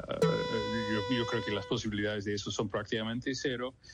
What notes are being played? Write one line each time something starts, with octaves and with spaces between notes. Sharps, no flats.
E3 A4 B4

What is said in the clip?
yo, creo que las posibilidades de eso son prácticamente cero,